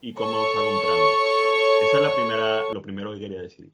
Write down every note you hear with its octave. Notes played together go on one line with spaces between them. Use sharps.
A4 C#5 C#6